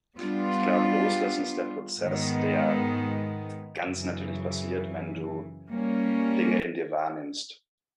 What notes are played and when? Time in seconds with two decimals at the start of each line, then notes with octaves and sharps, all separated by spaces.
0.17 G3 B3 D4 F4
2.01 G#2 D#3 G#3 B3
3.85 F#2 C#3 E3
5.69 G3 A#3 C#4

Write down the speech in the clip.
Ich glaube, Loslassen ist der Prozess, der ganz natürlich passiert, wenn du Dinge in dir wahrnimmst.